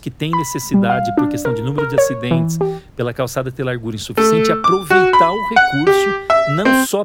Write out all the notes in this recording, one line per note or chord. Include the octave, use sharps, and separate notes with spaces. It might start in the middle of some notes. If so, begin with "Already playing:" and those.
B5
G3
F5
D4
A#4
A#4
C#5
E3
G4
A3
D6
F#4
B5
F#5
G4
E5
C4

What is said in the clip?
que têm necessidade por questão de número de acidentes, pela calçada ter largura insuficiente, e aproveitar o recurso não só